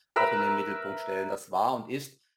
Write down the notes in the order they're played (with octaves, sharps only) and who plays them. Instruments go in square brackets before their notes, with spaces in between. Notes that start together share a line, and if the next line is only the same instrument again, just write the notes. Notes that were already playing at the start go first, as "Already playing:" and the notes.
[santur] A#4 B4 E5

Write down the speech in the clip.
auch in den Mittelpunkt stellen. Das war und ist